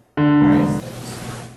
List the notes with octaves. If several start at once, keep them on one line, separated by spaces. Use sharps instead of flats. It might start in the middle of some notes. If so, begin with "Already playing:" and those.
D3
E1